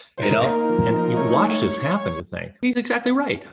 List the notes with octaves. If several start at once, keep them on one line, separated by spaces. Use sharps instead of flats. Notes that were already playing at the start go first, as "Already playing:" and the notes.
C5
D#4 A#4
A#3
F3
D#4
A3 C#5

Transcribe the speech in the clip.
you know. and you watch this happen. You think he's exactly right.